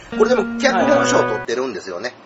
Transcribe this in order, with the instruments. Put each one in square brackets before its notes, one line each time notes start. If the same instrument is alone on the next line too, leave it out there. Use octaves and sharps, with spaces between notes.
[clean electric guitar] A#3
[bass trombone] B2 [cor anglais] B3 [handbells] C#5 F#6